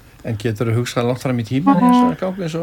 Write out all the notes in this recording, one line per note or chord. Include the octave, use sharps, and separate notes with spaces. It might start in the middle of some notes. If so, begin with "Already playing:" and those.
C#4
F3
B3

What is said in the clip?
En getur þú hugsað langt fram í tíman í þessu og...